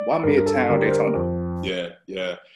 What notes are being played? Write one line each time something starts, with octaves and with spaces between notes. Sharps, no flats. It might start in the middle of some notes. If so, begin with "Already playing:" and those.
Already playing: D5
G2 A#4
A#4
A4
D3 G3 A#4
C5
A#4
F2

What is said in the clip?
Why Midtown Daytona? Yeah, yeah.